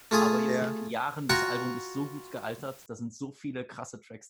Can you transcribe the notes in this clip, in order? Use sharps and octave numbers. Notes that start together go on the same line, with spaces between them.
A3 F4 G#4 D#6
F4 F#4 F#5 G5 A#5 C#6